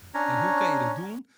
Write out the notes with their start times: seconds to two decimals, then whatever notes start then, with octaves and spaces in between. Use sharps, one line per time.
0.14 C#4 D4 C#5 A#5